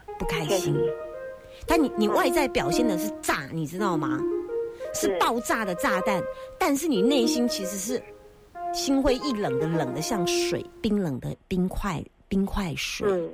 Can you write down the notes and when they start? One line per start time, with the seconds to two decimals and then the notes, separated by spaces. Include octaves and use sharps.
0.08 G#4
0.21 A#4
0.35 G#4
0.47 F4
0.60 F4
0.74 A#4
0.87 D#5
1.00 D#5
1.13 C5
1.67 A#4
1.80 F4
1.94 F4
2.19 F4
2.60 F4
2.73 D#4
3.78 F4
3.92 D#4
4.05 D#4
4.18 F4
4.31 G#4
4.48 A#4
4.80 C5
4.85 D#5
5.37 D#5
5.51 C5
5.64 D#5
5.77 C5
5.90 C5
5.97 D#5
6.04 C5
6.95 A#4
7.10 F4
7.22 D#4
7.35 D#5
7.49 D#5
7.63 C5
7.89 G#4
8.55 F4
9.07 G#4
9.21 C5
9.47 A#4
9.60 G#4
9.73 D#4
9.87 F4
10.00 F4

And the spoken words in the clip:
不开心。但你你嗯外在表现的是炸，你知道吗？是是。爆炸的炸弹，但是你内心其实是心灰意冷的，冷的像水，冰冷的冰块，冰块水，嗯。